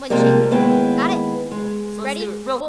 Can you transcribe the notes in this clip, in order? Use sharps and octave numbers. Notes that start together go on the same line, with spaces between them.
C3 F3 G3 G#3 A#3
D#2 G#3 B3 E4 G5
G#3